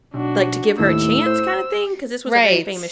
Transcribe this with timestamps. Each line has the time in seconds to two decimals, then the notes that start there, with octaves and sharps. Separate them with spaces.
0.14 B1 D4 F#4
0.79 D#2 A2 E6
1.26 C5